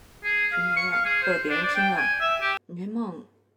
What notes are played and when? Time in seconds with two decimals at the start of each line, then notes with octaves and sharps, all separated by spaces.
0.24 G#4
0.52 F5
0.76 C#6
0.92 F5
1.05 G#4
1.22 C5
1.49 D4
1.63 D5
1.75 G5
1.96 G#5
2.21 E5
2.41 G4